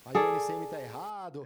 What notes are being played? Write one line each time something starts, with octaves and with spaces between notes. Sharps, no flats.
G#4 A4 D5